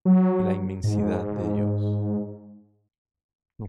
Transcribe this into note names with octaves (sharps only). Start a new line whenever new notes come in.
F#3
G#2